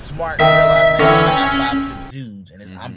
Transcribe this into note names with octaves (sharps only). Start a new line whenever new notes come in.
D#3 C4 E5
D3 E3 C4 C#4
C4